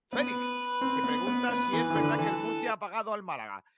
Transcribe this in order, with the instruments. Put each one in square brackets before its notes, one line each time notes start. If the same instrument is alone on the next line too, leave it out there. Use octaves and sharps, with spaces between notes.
[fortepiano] B3 [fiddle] B4
[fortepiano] C4
B3
B3
[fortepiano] B3 [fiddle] B4
[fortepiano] E3
E3
D3
[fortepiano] E3 [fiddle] A4